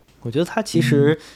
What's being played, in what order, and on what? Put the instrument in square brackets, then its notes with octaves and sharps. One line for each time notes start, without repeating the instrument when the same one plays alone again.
[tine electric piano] C3 D#3 A#3